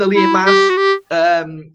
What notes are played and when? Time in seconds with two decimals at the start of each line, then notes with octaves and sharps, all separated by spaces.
0.15 E4
0.46 G4
0.70 F#4
0.77 G4